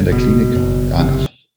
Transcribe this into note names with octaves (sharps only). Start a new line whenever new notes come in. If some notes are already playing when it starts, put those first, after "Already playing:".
Already playing: F#1
B2
F#1
C3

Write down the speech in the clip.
in der Klinik gar nicht.